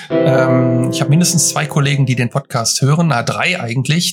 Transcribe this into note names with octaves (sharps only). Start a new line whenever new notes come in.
C3 E3 E5